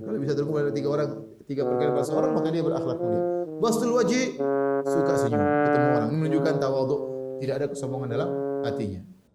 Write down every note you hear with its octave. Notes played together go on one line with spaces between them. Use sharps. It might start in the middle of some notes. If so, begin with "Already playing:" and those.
Already playing: A2
B2
D#3
E3
F3
D#3
C#3
C#3
D3
C#3
C3
C#3
C#3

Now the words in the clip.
Kalau bisa terkumpul dari tiga orang, tiga perkara pada seorang, maka dia berakhlak mulia. Bastul wajhi, suka senyum, ketemu orang. Ini menunjukkan tawadhu, tidak ada kesombongan dalam hatinya.